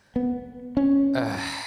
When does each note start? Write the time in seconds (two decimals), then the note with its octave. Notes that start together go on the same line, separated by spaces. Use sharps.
0.16 B3
0.77 C#4